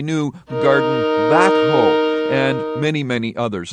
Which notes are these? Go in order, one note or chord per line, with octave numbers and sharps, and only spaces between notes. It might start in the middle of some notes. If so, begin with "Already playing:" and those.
D#4 A#4